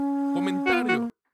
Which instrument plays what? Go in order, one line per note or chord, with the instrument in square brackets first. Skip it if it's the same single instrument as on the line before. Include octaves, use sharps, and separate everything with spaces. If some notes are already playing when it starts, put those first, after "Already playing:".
Already playing: [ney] C#4
[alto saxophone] F#4
[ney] B3 [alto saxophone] F4
[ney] A#3 [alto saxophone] F#4